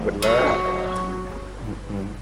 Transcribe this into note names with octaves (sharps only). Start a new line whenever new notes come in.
F#3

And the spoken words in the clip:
benar di